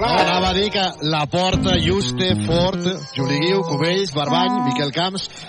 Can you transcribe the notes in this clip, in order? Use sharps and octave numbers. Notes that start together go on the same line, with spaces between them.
D#3 F#4 A#4 C#5
G#1 D2 C4
C#2 F#2 A#3
B2
G#2
B1 C#3 F3
F3
E3
B3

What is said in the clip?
No, anava a dir que la Porta, Juste, Fort, Juli Guiu, Cubells, Barbany, Miquel Camps,